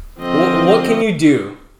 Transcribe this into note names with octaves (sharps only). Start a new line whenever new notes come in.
D3 F3 C4 D#5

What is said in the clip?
wh- what can you do?